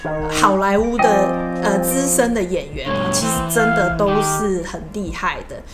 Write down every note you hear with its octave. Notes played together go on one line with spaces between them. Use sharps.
D#3
F3 C4 D5 D#5 G5 G#5
G2 B2 D3 C#5
E3 C4
F5
D#3 G4